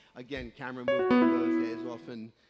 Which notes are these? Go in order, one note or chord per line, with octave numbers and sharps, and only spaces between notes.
C#5
F#4
B3
E4